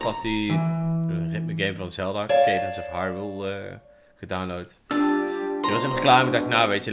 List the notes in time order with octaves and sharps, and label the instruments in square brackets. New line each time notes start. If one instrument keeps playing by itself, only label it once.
[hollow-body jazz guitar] A#5
E3
[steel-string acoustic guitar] C#5 D5 F5 A5
[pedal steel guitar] G3 F4 E6 [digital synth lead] D4 [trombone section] G4 [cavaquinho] A5
[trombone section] D2 G#2 B2 [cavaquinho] C5 A#5 C6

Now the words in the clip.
pas die eh, ritme game van Zelda, Cadence of Hyrule, eh gedownload. Die was in de reclame, ik dacht, nou weet je,